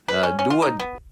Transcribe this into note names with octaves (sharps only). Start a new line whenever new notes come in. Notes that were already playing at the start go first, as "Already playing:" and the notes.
B4
C#4
C#4
F4
D#4
B3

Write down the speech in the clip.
dod